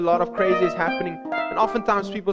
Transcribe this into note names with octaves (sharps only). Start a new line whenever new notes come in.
A#3
D#5
D5
A#3 D#5
E5
C4 G5
D#4
F5
E5
G4
G3